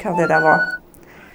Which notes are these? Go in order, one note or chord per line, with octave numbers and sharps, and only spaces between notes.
A5
F6
F#6